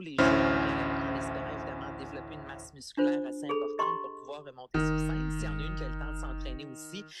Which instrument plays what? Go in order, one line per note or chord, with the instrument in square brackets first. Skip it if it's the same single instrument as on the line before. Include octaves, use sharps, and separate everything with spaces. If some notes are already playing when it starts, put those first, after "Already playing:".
[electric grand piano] A1 D2 C#4 E4 C5 F6
[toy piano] D4 F4 C5
G#4 A4 B5
G4 D#5 A#5 C6 C#6
[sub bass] F#1 [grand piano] D#3